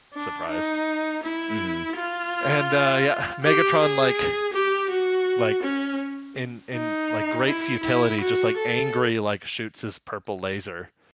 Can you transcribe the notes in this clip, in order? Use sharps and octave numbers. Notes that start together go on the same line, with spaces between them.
D4
D#4
E4
F4
G4
G#4
G4
F#4
C#4
D#4
E4
E4
F#4
A4